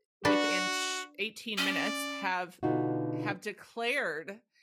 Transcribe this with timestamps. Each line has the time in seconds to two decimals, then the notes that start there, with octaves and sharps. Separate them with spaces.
0.25 D4 F#4 B4
1.57 C#4 D5
2.63 B2 D3 D#4 F4 F#4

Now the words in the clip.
within 18 minutes have, have declared